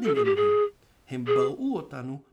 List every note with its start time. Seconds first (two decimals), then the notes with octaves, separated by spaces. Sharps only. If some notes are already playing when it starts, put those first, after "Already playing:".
0.05 A4
0.15 G#4
0.25 G4
0.36 G#4
1.27 G#4